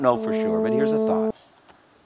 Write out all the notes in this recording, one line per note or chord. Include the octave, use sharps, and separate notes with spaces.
A3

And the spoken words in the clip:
know for sure, but here's a thought.